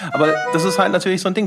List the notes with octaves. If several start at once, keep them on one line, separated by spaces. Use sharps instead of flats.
F5
D#5
F#5
B4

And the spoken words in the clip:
Aber das ist halt natürlich so ein Ding.